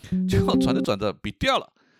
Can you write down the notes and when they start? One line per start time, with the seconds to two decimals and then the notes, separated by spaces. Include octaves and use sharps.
0.12 F#3
0.33 G4
0.54 C4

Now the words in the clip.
结果转着转着笔掉了，